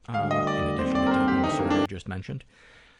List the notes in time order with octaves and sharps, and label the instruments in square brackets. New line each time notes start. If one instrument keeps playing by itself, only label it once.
[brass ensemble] D2 D3 G3 [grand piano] F5
[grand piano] D#5
D5
[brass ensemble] D#2 D3 G3 C4 [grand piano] C5
[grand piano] D5
A#4
C5
G4
[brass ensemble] A1 G2 D3 A3 C4 [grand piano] D#4
[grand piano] A#3
D4